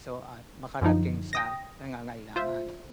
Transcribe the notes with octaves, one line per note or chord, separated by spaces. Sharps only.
F#2 D3 F3 D#4
G5 D#6 A#6
F4 C5 E5